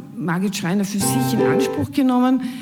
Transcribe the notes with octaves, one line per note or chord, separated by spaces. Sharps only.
C3 C4 A#4
C4 G4 A4 B4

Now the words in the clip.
Margit Schreiner für sich in Anspruch genommen.